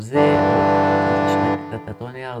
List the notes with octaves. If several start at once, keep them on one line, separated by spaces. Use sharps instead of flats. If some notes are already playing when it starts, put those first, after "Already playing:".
G2 D3 E3 D4